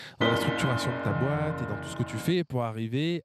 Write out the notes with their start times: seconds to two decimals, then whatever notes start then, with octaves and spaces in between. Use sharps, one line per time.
0.21 F#1 F#2 A#2 C4 B6 G7
1.08 F1 C#3 E3